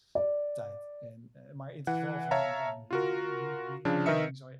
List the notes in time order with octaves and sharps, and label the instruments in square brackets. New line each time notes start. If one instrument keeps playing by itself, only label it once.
[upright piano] D5
[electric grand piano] E3 F#5
C#5 E5 F5 A5 A#5
F4 F#4 A#4
C#3 F3 D4
D#3 A#4 B4 D#5 E5 C#7